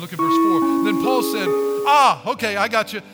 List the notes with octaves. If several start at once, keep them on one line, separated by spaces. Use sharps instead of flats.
E4 C#6
C#4
G#4
G#4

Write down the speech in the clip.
Look at verse 4. Then Paul said, Ah, okay, I got you.